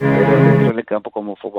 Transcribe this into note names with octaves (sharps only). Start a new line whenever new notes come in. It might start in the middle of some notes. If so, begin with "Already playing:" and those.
Already playing: C#3 E3 G#3